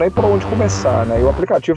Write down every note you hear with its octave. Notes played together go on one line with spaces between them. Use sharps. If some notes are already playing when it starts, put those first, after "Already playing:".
G2
C#2